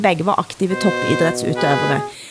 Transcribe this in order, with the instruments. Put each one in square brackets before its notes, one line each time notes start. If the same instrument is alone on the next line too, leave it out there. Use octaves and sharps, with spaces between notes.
[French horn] B2 [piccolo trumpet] C5
[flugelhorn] G#4 [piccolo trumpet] B4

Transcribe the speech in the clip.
begge var aktive toppidrætsutøvere.